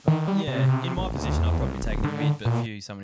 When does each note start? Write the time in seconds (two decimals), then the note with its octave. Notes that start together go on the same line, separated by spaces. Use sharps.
0.08 D#3
0.28 G3
0.47 C3
0.97 A1
1.15 D2
1.38 E2
1.59 C2
1.83 D1
2.04 D3
2.45 A#2